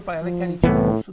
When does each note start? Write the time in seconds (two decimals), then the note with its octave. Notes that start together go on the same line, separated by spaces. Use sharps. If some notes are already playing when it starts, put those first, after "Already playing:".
0.22 F3
0.63 C2 A2 E3 B3